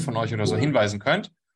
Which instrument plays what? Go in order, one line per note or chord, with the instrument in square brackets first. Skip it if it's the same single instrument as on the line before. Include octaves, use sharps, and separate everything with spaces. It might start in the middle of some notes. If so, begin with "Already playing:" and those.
Already playing: [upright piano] C#3 E3 B3
E3 B3 F#4 A4